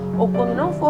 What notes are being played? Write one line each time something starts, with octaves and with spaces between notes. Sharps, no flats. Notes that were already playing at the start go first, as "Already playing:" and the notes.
Already playing: F#2 C#3
F#2
C3 D5
D#3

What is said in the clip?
ou quando não for